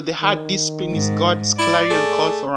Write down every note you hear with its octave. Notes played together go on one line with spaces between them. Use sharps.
D#3
G#2
E4 D5
A3 G#4